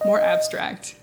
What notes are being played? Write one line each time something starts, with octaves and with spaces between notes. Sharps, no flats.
D#5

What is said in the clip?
more abstract.